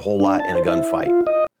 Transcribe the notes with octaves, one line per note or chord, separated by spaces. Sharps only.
D4
A5
C5
E4
F4
D#5